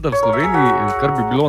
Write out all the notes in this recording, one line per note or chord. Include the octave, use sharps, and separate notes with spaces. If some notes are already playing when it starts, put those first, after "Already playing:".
C#5
A#4
E5
G#4
F#4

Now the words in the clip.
da v Sloveniji, kar bi bilo